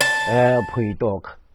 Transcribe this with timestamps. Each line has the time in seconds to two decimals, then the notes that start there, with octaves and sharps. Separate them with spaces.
0.01 A5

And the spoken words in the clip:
เอ่อผุยตก